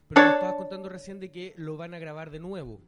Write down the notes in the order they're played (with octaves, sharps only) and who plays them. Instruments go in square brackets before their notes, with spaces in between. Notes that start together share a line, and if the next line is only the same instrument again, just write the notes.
[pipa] D4 C#5 A5